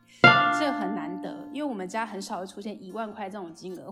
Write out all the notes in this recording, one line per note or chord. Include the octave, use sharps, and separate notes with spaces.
D4 F5